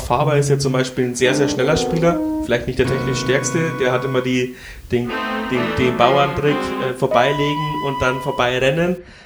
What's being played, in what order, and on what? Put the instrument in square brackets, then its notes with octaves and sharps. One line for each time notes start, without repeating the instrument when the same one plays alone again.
[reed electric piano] C#3
[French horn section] D#3 G#3 D4
B3 C4 F#4 A4 A#4
D#4
[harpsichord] B1 [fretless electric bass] C3 D#3 A#3 [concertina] B4 C#6
[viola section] A3 B3 C4 D#4
E3 A3 D4 D#4
F3 F#3
G3 G#3 C4 F#4
[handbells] D#5 [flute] B5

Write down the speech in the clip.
Faber ist ja zum Beispiel ein sehr, sehr schneller Spieler, vielleicht nicht der technisch stärkste, der hat immer die, den, den, den Bauerntrick äh, vorbeilegen und dann vorbeirennen.